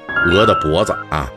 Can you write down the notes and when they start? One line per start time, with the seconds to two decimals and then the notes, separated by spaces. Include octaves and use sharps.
0.09 G#6
0.16 F6
0.24 G6
0.31 F7
0.39 E6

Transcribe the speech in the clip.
鹅的脖子啊。